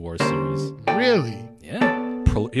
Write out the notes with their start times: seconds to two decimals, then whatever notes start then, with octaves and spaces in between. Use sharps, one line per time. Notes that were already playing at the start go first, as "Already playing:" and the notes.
0.20 D3 G3 A#3 C#4 A#4 C5
0.87 A#2 A4 D5 G5
1.81 B3 A4 C#5 D5 A5